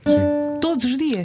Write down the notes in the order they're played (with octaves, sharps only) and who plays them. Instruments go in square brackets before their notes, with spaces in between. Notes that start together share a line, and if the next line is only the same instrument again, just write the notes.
[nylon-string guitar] D4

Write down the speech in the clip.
Sim. Todos os dias.